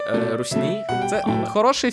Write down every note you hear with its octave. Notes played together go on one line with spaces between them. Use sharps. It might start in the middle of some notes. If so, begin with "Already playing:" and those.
Already playing: D5
B2 A3
C#3 F#3 A3 E5
B2 G3 F#5
G5
G5
A2 F#3 A3 G5